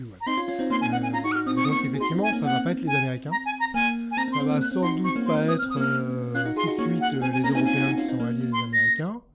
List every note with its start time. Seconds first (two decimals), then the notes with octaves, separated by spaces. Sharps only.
0.21 A#5
0.27 C4 D#4 C6
0.37 C#4 F4
0.48 C#4 F4
0.59 C4 D#4
0.70 A#3 C#4 C6
0.81 G#5
0.92 C4 F#5
1.03 G#5
1.13 C#4 F4 A#5
1.24 D#4 F#4 C#6
1.32 F#6
1.35 D#4 F#4 F6
1.46 C4 D#4 D#6
1.57 C4 C#6
1.65 D#6
1.68 A#3
1.71 C#6
1.78 C4
1.94 G#4
2.01 D#4 F#4 C6
2.11 C4 D#4
2.23 G#5
2.33 A#3 C#4
2.44 C4 F#5
2.88 G#5
3.31 A#5
3.46 G#5
3.60 A#5
3.74 A#3 G#5
4.11 G#5
4.17 C4 A#5
4.28 C4
4.32 C6
4.40 C4
4.51 A#3
4.61 A#3 F#6
4.72 C4
4.82 D#4 F#4 C6
5.04 C4 C#6
5.16 A#3 C#4
5.26 C4 C6
5.37 A#3
5.48 C4 D#6
5.59 F6
5.63 C4
5.70 D#6
5.77 A#3 C#4 F6
6.35 C#4 F4 F#6
6.45 D#4 F#4
6.56 F4 G#4 C6
6.67 D#4 F#4
6.78 A#3 C#4 C#6
7.01 F#5
7.22 C4 G#5
7.33 C4 G#5
7.44 A#3 C#4 A#5
7.54 C4 D#4 G#5
7.65 C#4 F4 G#5
7.76 D#4 F#4
7.87 D#4 F#4
7.97 C#4 F4
8.08 C4 D#4
8.20 A#3 C#4
8.41 A#3
8.53 C6
8.73 A#6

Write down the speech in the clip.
yuan. Euh, et donc effectivement, ça va pas être les Américains. Ça va sans doute pas être euh, tout de suite euh, les Européens qui sont alliés des Américains.